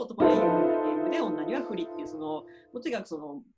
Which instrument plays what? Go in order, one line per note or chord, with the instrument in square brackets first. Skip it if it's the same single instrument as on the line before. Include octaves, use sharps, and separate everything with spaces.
[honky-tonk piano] D#4 F4 A4 B4 C5 E5